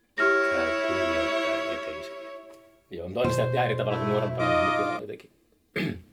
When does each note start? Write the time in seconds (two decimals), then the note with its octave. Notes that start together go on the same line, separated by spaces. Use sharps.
0.18 E4 G4 C#5 F6 A#6
3.24 B2 C5
3.90 A3 E4
4.39 D#4 F4 D#5 D6